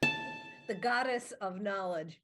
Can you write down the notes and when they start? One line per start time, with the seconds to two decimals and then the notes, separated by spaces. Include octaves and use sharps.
0.03 A5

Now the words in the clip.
The goddess of knowledge.